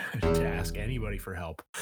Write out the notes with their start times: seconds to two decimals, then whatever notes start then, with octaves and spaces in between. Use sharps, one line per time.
0.23 D#1 E2